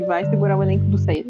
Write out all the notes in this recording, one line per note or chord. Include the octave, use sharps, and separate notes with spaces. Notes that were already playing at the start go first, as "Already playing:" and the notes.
Already playing: D5
D3 G3
G2